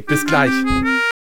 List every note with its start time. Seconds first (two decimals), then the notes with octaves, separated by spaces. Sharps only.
0.08 D#4 G4
0.21 D4
0.27 F4
0.33 C4
0.46 G4
0.66 G#4
0.84 A#4